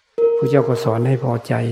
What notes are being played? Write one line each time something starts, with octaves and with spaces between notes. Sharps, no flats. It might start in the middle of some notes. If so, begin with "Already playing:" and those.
A#4